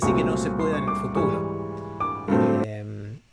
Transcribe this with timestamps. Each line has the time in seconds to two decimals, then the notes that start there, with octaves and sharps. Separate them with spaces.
0.02 C2 A#2 F#3 A3 C4 C#6
0.60 C6
0.73 C#6
0.88 D6
1.15 G#2 E3 G3 C#6
2.00 D6
2.28 G2 D3 F#3 A3 C4